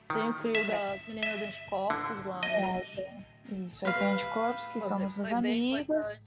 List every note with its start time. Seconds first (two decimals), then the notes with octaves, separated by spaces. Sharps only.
0.10 D#3
0.55 E5
1.23 E5
1.90 D3
2.43 D#5
3.85 B4 F5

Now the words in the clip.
Tem o crio é. das meninas do anticorpos lá. É, tem, isso, aí tem anticorpos, que Pô, são nossas amigas.